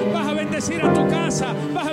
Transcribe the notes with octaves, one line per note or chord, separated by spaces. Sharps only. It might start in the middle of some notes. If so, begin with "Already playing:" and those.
Already playing: B2 G#3
D#3 G3 C4 F4